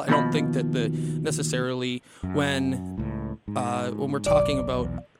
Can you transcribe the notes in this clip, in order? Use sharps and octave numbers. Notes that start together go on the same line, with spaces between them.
D#2 B2 F3 D#5 B5
F#2
C#2 A2
G#2
F#1 B1 D5
B1 E2